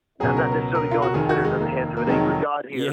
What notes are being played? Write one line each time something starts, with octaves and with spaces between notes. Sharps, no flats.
C#2 B2 F#3 G#4
A#4
A#4
A#4
F4
F#4
F1 D#2 D#3 G#4
F#4
G#3
A#3
A#3
F1 F2 D#3 F#3 G#3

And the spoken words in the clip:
I'm not necessarily going sinners in the hands of an angry God here.